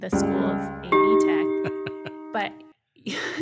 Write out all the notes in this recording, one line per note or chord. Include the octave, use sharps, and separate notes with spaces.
C#2 G3
D#4 G4